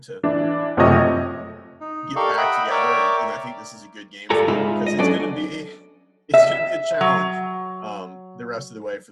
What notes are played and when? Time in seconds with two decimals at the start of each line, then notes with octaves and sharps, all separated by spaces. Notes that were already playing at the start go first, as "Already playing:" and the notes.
0.23 E3 D4
0.77 F#1 C3 F3 A3 C#5 D#5
1.81 D#4
2.16 G4 A4 A#4 D5 F5 C#6
2.38 D#5 E5 F#5 G5 B5
2.70 A#4 C#5 D5 E5 G5 D6
4.30 G2 F4 A4 G#5 A#5
4.48 G#2 D#4 F4 E5 B5
4.86 D#5
4.98 F#3 C#4 D4 A4 D5
6.34 E5
7.01 F#3